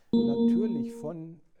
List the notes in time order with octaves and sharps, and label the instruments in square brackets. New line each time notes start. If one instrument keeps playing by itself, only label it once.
[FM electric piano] A#3